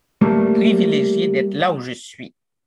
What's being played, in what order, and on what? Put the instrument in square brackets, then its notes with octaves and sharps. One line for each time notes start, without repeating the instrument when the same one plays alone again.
[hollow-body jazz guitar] G3 A3 A#3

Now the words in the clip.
privilégié d'être là où je suis.